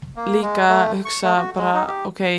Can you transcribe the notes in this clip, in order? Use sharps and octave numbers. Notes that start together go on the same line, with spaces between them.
A#3
G#3
A3
C#6
A3
F#4
G#3
D#4
G4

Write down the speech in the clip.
líka hugsa bara ok,